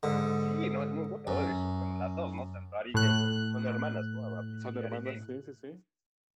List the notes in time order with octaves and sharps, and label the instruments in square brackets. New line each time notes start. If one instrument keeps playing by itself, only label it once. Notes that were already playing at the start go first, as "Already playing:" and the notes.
[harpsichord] G#2 D3
F#2
[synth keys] A2 F#6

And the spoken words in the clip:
Sí, no, es muy guapa. Bueno, las dos, ¿no? Tanto Ari y son hermanas, ¿no? son hermanas, sí, sí, sí.